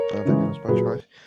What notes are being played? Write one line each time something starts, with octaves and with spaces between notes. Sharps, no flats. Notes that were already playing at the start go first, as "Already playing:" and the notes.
Already playing: A#4 C#5
C#3 E3 G#3
A#2 F#3 G#4 B4